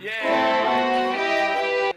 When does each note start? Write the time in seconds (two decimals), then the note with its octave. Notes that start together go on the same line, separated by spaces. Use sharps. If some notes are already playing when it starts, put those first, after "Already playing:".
0.23 A3 C4 E4 A4 C5
0.69 B3 F#4 C5
1.15 E4 G4 D#5 G5
1.60 G4 B4